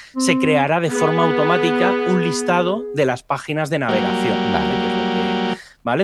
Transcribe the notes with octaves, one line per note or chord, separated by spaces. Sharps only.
C4
B3 G#4
F#3 G3 A#3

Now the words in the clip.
se creará de forma automática un listado de las páginas de navegación, ¿vale? Que es lo que. ¿Vale?